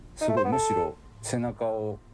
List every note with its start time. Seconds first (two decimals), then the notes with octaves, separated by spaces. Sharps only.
0.21 D#4
0.29 A3
0.37 C5
0.44 B3
0.52 A4